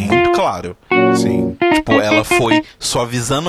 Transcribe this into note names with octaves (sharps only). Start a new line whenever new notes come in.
F4
A#2 F#3 A#3 C#4 F#4
F4
D#4
C#4
D#4
F4
D#4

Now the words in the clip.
muito claro. Sim. Tipo, ela foi suavizando